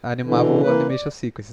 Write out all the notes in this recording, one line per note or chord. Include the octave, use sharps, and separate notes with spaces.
B2 D3 E3
E3 A#3 B4
D5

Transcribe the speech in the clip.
Animava o animation sequence.